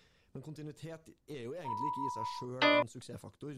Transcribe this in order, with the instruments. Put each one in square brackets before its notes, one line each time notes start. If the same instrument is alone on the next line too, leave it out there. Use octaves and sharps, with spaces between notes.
[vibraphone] A#5 B5
[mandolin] D4 D#5 [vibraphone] D5 B5 C6